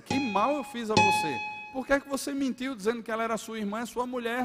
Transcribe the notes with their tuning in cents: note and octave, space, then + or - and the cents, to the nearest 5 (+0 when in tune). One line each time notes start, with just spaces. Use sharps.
G#5 +0
G#5 +35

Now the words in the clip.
Que mal eu fiz a você? Por que, é que você mentiu dizendo que ela era sua irmã, é sua mulher,